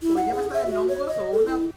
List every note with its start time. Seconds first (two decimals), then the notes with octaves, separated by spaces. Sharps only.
0.02 E4
0.17 F#5
0.32 G#4
0.54 E5
0.66 F#4
0.88 C#5
1.08 D#5
1.32 A4
1.46 E4